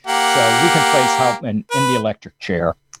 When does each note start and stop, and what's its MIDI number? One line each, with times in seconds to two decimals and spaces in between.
0.07 1.33 58
0.07 1.33 67
0.07 1.33 78
1.71 1.97 71